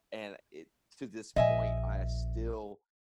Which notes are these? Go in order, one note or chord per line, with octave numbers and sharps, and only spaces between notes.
A#1 D#5 E5 G#5